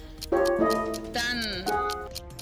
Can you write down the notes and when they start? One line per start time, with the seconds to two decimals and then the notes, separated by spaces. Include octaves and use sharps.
0.32 F4 G4 C#5
0.59 A3 E4 D#5
1.66 G#4 F#5